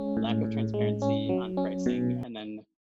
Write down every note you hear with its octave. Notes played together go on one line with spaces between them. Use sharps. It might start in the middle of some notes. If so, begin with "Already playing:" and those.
Already playing: G#3 C#4
A2
A2
G#3
C#4
F#3
C#4
B2